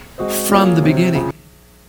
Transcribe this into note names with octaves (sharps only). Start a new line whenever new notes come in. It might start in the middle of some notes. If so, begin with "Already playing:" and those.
G#3 C4 F#4 C5 D#5
F#3 A#3 C#4 F4 G#4
C3 F#3 C4
C#3 F3 C4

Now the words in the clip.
from the beginning.